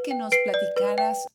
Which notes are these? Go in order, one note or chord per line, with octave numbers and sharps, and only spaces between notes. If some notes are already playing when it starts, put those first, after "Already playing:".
Already playing: B4
G5
B4 C7 D7
D5
B4
G5